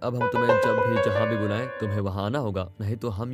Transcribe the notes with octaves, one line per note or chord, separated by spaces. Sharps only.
B4
B4
C5
B4
B4
C#5
D5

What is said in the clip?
अब हम तुम्हें जब भी जहाँ भी बुलाएँ, तुम्हें वहाँ आना होगा। नहीं तो हम